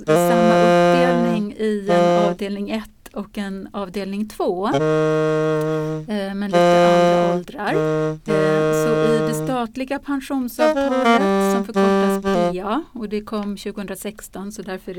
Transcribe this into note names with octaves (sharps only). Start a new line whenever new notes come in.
D#3
F3
F3
C#3
D#3
F3
D#3
D#3
D#4
C#4
C4
A#3
G3
G3
G3
F3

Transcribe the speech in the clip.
samma uppdelning i en avdelning 1 och en avdelning 2. Eh, med men lite andra åldrar. Eh, så i det statliga pensionsavtalet som förkortas PA och det kom 2016 så därför